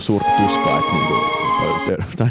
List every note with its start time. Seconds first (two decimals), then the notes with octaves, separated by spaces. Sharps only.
0.20 A#3 C#4 G#4 G#5
0.51 C#6
0.82 A#3 D#4 G#4
1.45 C#4 G#4 C6